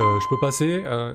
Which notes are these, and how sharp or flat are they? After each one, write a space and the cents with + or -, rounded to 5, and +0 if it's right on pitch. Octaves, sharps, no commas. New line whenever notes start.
C6 -20